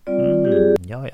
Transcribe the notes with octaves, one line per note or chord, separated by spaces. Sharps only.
G3 C4 F4 D5
G4
G#4